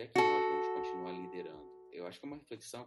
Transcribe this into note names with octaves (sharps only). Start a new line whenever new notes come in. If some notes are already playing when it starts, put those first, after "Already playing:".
F#4 A4